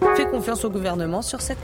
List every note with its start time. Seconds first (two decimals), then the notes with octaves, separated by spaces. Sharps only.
0.02 F#4 G#4